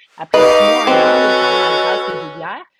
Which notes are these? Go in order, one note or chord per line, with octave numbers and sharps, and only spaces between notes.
D#4 G4 B4 D#5 F5 C#6 D6
C4 C#4 F#4 A4 B4